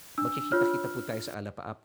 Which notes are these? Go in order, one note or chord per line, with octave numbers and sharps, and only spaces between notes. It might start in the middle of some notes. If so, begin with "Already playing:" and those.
D4 E6
F4 C#5 F6